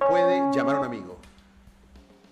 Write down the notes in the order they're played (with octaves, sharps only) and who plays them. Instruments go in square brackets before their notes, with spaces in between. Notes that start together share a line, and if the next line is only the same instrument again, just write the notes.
[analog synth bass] C#4